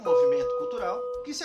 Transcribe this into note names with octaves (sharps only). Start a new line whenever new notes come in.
B4 D#6